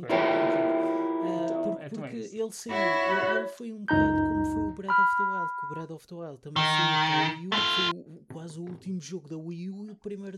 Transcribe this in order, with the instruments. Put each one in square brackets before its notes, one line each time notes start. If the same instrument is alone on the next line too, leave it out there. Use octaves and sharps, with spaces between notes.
[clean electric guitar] E4 F4 G4 A#4 C5 C#5
[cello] E4 [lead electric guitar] F#4 [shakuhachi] C#5
[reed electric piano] C#2 F#2 D#4 A#5 G6
B5 F6
[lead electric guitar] D#3
A3 F4